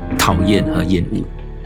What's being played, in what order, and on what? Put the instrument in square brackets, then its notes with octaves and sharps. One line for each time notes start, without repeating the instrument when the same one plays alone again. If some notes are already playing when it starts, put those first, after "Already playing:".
Already playing: [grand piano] F2
[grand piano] D3 [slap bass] C4
[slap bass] G3
[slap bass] A3 [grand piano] D#4
[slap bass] G3
[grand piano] D#3
[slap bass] F3